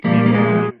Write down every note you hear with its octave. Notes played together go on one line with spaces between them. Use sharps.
A#2 F3 G3 A#3
A#3
G#3